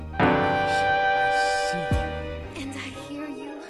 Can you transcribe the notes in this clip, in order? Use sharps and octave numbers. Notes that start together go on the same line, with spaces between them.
F2 D3 F#3 B4 D5 G5